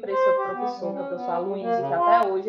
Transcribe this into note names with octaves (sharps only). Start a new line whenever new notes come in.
C5
G4
B3
G3
C#4
B3
G3
A#3
C#3
F4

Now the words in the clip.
para esse outro professor, que é o professor Aloysio, que até hoje